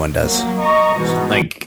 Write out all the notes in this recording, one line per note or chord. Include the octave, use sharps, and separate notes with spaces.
F#3 A#3
D#5 A#5 C#6
G#2 B2 E3